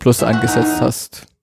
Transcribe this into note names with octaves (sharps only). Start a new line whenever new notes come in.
E2 E5
F#4
E2 D#4
D#4